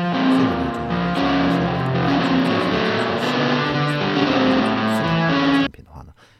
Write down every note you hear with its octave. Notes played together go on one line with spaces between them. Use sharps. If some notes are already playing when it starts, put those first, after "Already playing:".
Already playing: F3
A#2 C4
A#2
A#2
F3
F3 C#4
C3
C3
F3
C#4
A#2 C4
F#3
A3
A#2
D3 B3
D3
D3
G3
C#4
A2 C4
A2
A2
E3
D3 C#4